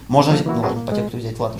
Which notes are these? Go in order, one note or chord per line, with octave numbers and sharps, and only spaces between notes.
C4
F3 A#3 A4
E3 A#3 E4 F#4
C4 F#4 G#4 A#4 B4 A5
A#3
G#3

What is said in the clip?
Можно взять. Ну ладно, ипотеку взять, ладно.